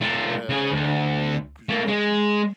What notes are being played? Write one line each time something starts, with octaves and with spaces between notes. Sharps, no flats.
A3 F4
C#3 G#4
D2
A3 A#3
G#3